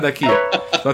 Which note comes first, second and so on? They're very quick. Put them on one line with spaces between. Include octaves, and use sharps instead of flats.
A#5 E5 C#5 B4